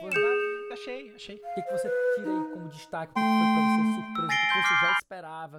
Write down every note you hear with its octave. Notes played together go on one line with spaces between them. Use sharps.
G#4 G6 C#7 E7
F5
C5
B4
D#4
A3 G5 C6
E6
G#5 A6 A#6 C7 D7 G7
C6 G6 G7
C6 D6 F6 G6 C7 D7
B5 G6